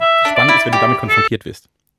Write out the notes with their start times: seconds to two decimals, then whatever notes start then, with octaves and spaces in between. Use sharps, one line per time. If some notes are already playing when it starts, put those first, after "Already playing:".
0.01 E5
0.25 D4
0.36 D5
0.49 E4
0.73 G4
1.09 A4